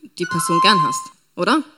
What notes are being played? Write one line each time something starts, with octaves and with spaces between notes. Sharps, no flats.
F#6
C6
E6
C6